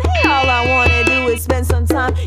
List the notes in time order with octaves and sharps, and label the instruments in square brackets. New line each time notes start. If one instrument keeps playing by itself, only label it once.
[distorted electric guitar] E4